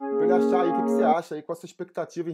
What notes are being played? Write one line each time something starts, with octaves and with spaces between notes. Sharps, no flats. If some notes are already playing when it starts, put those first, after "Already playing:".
Already playing: C#4 G#4
A#3
C#4
G#4
A#3
A#3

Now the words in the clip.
para ele achar aí o que, que você acha aí, com a sua expectativa em